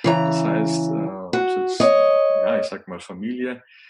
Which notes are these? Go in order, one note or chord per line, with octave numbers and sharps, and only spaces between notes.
C#3 E3 A#5
F#4
C#5 D#5